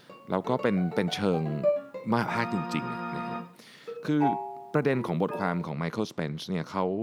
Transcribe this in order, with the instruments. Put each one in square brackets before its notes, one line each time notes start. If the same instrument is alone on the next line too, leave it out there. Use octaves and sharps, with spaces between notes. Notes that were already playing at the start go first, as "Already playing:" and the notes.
[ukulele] C#5
A4
C#5
F#5
A4
F#5
G5
E4
D5
C#4
C5
[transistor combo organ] F3 A#3 D#6
[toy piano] A#4
G4 F5 G#5 A#5
F4
A4 D5 A#5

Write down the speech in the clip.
แล้วก็เป็นเป็นเชิงมาภาคจริงๆอะนะฮะคือ ประเด็นของบทความของ Michael Spence เนี่ยเขา